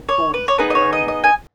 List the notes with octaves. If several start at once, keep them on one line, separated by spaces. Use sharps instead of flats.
C#5
B4
C#5
B3 D#4 G#4 B4
D#5
C#5
D#5
D#5
G#5